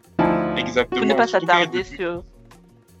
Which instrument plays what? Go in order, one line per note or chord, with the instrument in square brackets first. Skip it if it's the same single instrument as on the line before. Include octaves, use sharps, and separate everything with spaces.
[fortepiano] D2 F3 D#4 E4 G#5 A5
F#4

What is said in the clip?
Exactement. Pour ne pas s'attarder début- sur.